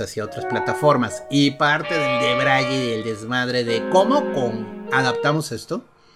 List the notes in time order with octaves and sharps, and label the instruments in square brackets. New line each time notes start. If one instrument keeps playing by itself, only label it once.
[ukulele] D#4 C#5 F5
[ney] F#4
[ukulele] A5 A#5
G4 D#5
[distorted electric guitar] C#4 [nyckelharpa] D5
[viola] F#3 G#3 [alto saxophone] C4
[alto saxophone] A#4 [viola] A#5